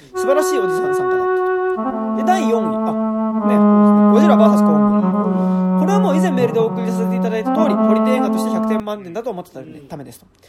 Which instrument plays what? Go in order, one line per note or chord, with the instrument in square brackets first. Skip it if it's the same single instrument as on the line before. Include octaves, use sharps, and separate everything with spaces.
[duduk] F#4
A3
C4
A3
A3
G#3
F#3
G#3
F#3
C#3
D#3
E3
F#3
C4
A3
G#3
A3
C4
A3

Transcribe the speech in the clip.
素晴らしいおじさん参加だったと。で、第4位。あ、ね、こうですね。ゴジラ VS コング。これはもう以前メールでお送りさせていただいた通り、ホリデー映画として100点満点だと思ってたためですと。